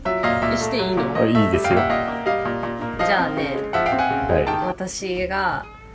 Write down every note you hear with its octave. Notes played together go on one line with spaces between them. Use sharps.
F#3 E5
A#2 D#5 F5
A#2 E5
A3
F#3
A#2
A#2 D#5
A3 E5
G3 E5
F5 G5
A#2
E5 F#5
A#2 D#5 F5
A#3
G3 D#5 F5
A#2
A#2
A#3
F3 D#5 F5
C4
C#3
G#3
F3 E5 F#5
F5 G5
C4
F#5 G#5
C#3
G#3
D#3 G5 A5